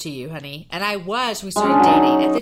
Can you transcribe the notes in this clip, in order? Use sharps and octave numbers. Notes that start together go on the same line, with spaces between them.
G#3
C#4
D4
F#3
D#4